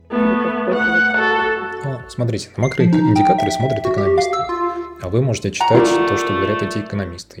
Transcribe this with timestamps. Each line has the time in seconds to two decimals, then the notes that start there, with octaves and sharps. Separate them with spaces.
0.11 A3 B3
0.72 F#5
1.16 F#4 A4
2.63 C7
2.80 F3
2.93 D#4
3.16 G5
3.38 E5
3.60 E5
3.85 F#4
3.98 G4
4.18 F5
4.33 E6
4.49 F4
5.60 F#4 F#5 A#5
5.75 A3 F4 A#4 D5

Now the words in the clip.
Или как только вот... Ну, смотрите, на макроиндикаторы смотрят экономисты. А вы можете читать то, что говорят эти экономисты.